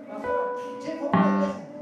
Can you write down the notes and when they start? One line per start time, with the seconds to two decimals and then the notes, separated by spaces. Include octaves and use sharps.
0.24 B4
1.14 G2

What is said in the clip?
Pastor, che, vamos la iglesia.